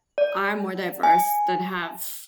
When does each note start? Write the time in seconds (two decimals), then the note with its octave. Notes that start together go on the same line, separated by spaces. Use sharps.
0.18 D5
1.03 G#5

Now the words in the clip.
are more diverse, that have,